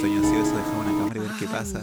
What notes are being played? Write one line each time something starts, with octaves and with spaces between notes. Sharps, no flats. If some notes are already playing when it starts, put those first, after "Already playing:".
Already playing: D#3 D#4 B4 D#5
C#3 G#3 A3 B3 A4
E3 E4
D#4
E3 A3 D#4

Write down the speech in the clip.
sueño ha sido eso, dejar una cámara y ver qué pasa.